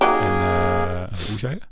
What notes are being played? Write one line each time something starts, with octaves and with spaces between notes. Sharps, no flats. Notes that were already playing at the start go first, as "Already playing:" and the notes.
F#3 A#3 D#4 G4 G#4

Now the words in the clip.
En eh, hoe zei je?